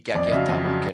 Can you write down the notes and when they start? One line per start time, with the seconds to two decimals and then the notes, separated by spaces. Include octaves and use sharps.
0.15 F2 D5
0.26 D#5
0.32 C#3 F#3 E5 F5
0.49 F2
0.64 C#3 F#3